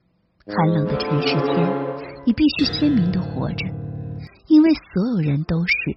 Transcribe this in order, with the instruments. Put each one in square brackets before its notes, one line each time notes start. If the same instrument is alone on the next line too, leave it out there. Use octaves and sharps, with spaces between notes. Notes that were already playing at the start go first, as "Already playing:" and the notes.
[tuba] G#2
[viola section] D3 F3 C4
[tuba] C#3
[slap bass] D1 F#2 D#3